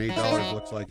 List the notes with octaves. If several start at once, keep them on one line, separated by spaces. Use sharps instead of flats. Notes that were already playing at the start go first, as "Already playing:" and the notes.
F#3
E4
C4
D#4
F#3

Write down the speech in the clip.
eight dollars looks like